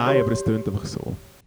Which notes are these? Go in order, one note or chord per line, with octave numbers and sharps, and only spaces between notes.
F#4 G4 C#5